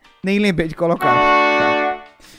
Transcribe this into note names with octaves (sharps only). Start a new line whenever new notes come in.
A3 D4 F#4 C#6